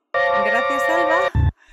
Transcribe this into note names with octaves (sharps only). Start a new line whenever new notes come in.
C5 C#5 F5 A5 D6 A#6
D2 G2 C3 A5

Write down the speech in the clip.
gracias Alba,